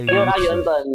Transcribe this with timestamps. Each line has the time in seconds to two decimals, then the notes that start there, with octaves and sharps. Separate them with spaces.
0.09 C#5
0.13 C#6
0.17 D6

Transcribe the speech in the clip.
因为他原本